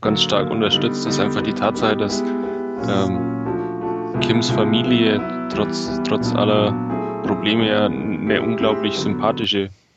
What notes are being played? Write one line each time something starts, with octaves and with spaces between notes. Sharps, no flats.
D3 F#3 A#3
D3 F#3 A#3
D3 G3 B3 D#4
D3 G3 B3 D#4
G3 B3 D#4 G4
G3 B3 D#4 G4
G#3 B3 E4 G4
G#3 B3 E4 G4
A#2 F#3 A#3 C#4 F4
A#2 F#3 A#3 C#4 F4
F3 A3 D4 F#4
F3 A3 D4 F#4
C3 F3 G#3 B3 E4
C3 F3 G#3 B3 E4
F#3 B3 E4
F#3 B3 E4
E3 G3 B3
E3 G3 B3
A#2 F#3 B3 D4
A#2 F#3 B3 D4
F#3 A3 C4 E4 G#4
F#3 A3 C4 E4 G#4
D#3 G#3 B3
D#3 G#3 B3
G#3 C4 E4 G4
G#3 C4 E4 G4
D3 F#3 B3
B3